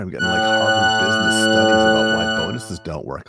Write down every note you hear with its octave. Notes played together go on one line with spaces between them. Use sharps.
A2 F#6